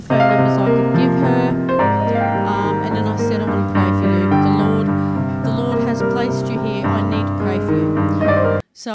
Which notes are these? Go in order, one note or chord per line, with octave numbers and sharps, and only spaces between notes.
C3 D#5
F5
D#5
C3
A#3
F3
C3
C3
C5
G#2 D5
D#5
A#3
F5
G5
G3
D#3
G#2
A#3
G2
G2
G3
D3 G5
G2
G2
C3
C3
A#3
G3 A#4
C3
C3
G2
G2
G#3
D#3
G2
D#5
G2 D5
C5
A#4